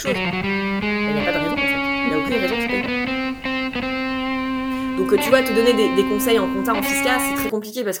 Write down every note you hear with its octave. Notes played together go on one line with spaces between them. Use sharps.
G3
F#3
F3
F#3
G3
G#3
D4
C#4
C4
A#3
B3
C4
B3
C4
C4
B3
C4
D4
C#4
C4
D4
C#4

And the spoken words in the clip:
chose. Mais il n'y a pas de raison, en fait. Il n'y a aucune raison qu'il paye pas. Donc, tu vois, te donner des, conseils en compta, en fiscal, c'est très compliqué parce